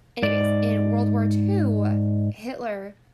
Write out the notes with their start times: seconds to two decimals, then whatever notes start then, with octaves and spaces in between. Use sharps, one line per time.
0.23 G#2 D5